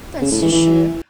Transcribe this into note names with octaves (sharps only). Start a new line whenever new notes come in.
C#3
A2
E3
E3